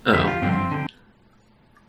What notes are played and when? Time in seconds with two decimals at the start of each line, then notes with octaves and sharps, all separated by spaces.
0.13 F2 D3 F3 G4
0.28 F4
0.42 G2 D3 F3 C4
0.71 D3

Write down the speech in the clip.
Oh.